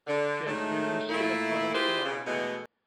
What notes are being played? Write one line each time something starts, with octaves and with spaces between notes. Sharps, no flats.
D3
A2 D#3 F#3 G#3 A3
A#2 A3 A#3 E4
E4 F4 G4 G#4 B4 C5
C#3
B2 E3 G#3 A3 B3